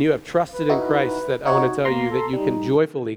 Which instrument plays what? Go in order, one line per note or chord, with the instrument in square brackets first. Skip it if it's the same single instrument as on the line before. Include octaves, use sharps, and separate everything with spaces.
[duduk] B4
[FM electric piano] D#4 E4 F#4
[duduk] C3 [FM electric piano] D#4 F#4 C#5
[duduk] A#3 [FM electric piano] A#5 C6
[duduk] A4
[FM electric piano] G3 [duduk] D#4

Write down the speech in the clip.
you have trusted in Christ, that I want to tell you that you can joyfully